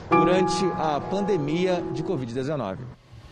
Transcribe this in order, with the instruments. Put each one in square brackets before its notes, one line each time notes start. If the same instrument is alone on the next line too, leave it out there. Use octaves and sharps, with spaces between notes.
[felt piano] E3 F#3 F4 G#5 D6 D7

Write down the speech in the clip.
durante a pandemia de Covid-19.